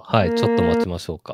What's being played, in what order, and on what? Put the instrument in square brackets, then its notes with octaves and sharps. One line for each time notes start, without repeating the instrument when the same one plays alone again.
[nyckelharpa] A#3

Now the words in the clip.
はい。ちょっと待ちましょうか。